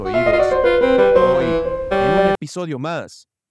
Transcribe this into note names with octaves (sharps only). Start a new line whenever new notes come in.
F#4
F4 E5
D#5
F4
F#4 D5
C5
F4 B4
C4 B4
G3 B4
F#3 C5
F3
E3 B4
C5
G3 C#5
D5